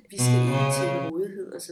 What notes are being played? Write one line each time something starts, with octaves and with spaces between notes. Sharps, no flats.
B2
C#3